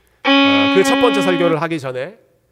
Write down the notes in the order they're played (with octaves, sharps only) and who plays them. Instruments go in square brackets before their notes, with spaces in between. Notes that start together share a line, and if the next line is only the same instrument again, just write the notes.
[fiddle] C#4
C#4